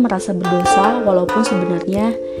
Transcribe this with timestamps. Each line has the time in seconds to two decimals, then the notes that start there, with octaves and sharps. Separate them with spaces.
0.44 G4
0.65 G4
0.84 D#3
1.29 B3
1.46 C#4